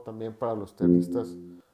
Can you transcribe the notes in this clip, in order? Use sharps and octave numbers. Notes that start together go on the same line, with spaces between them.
F2